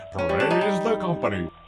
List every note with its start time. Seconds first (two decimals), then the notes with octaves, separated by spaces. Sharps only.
0.19 C#4
0.29 G3
0.40 D4
0.51 D#4
0.61 G3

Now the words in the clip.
Praise the company.